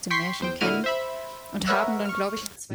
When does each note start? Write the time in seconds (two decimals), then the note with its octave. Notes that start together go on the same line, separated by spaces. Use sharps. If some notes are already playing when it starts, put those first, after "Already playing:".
0.10 G5 C6 C#6 B6 C7
0.40 E2 C5 G5
0.61 A#2 D3 E4 F#4 F6 D#7
0.84 C5 E5 B5
1.67 A#4 B4 C#5 E5 F#5
2.05 C#6 F6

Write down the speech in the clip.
dem Märchen kennen und haben dann, glaube ich, noch zwei.